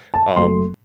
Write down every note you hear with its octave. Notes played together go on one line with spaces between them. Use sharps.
A5
F#1 F#2 F#3 A3 C6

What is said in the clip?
um,